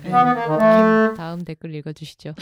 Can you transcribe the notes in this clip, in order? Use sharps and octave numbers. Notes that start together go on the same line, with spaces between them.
B3
B3
A#3
D#3
A3